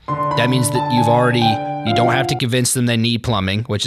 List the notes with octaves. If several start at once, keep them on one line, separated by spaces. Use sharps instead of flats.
D3 C6
B5
D3
A5
D3 G#5
D3 G5
F3 F5
F#5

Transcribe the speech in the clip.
that means that you've already you don't have to convince them they need plumbing, which